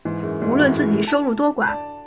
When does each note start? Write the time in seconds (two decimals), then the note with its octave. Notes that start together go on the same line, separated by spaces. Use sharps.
0.05 G#2 E3
0.23 F#2 G#4
0.42 G#2 G#3
0.59 F#2 A2 E3
0.78 G#4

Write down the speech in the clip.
无论自己收入多寡，